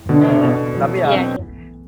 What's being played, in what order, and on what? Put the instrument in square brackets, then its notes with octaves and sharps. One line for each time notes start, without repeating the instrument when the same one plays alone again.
[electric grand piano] B2 [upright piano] D3
[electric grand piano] B2
F#3
C4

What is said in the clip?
Eh, tapi ya iya iya.